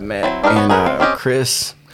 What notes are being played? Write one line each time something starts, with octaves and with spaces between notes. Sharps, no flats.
F#3 C4 E4
D4 D#4 G#4 A#4 B4
B3 C#5
G#4 A#4 B4
C4
C4 C#4 G4 D#5